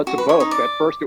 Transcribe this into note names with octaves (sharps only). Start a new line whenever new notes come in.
F#4
B4
C#5
D#4
D5